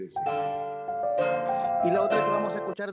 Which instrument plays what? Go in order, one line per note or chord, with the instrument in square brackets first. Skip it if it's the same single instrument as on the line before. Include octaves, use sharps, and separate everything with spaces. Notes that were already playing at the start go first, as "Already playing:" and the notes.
[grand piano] G5
[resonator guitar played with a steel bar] D3 G3 D4 A4 [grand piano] F5
[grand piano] F5
D5
[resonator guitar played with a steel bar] D3 F3 A#3 [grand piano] C5
[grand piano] F5
G5
F5
E5
E5
[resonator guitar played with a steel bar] D3 A3 C4 F4 A4 [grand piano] D5